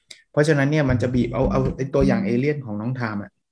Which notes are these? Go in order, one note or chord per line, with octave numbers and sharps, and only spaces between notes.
G#2
G1 B2
A1 G3
E3 F3
G3